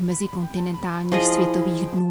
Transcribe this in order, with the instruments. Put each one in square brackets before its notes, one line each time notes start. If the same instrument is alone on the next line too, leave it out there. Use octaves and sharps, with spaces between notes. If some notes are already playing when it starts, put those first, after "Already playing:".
[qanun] F3 G#4 D#5 [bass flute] E4